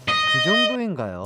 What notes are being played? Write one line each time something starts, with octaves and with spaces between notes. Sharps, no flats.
D#5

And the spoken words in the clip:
그 정도인가요?